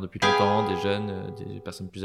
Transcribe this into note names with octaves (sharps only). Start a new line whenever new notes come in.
B3 G4 G#4 F5 G5 G#5